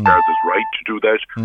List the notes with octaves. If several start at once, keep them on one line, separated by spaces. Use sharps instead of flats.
A5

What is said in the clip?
Garda's right to do that.